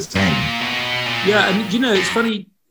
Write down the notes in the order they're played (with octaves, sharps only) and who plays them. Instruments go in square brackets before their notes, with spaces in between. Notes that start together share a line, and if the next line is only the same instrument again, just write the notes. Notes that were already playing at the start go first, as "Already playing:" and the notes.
[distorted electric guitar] A#2
B2
A#2
F#2